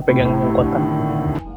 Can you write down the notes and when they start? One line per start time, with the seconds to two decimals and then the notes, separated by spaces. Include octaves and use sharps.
0.08 A2
0.25 A2
0.42 C3
0.58 D3
0.75 D#3
1.08 D3